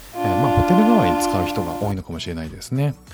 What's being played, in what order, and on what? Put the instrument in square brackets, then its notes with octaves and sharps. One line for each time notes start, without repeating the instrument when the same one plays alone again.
[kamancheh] D4 F4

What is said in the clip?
えー、まあホテル代わりに使う人が多いのかもしれないですね。